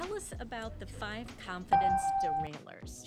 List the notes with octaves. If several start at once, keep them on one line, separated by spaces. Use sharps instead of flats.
G5